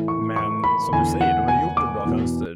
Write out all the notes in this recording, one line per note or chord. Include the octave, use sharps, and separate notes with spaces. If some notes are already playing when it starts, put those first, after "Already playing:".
Already playing: A2 E3
C#6
C#6
B5
E2 D3 G#5
F#5
G#5
D6
E2 B2